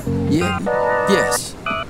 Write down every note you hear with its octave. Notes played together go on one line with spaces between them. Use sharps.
F#2 C#3 A#3
F#2 G5 C6 D#6 F6
B4 D5 D#5 F#5 A5 A#5
E5 D6 D#6 F#6